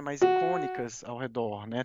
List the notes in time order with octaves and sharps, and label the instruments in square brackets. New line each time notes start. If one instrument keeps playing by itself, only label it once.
[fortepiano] F#4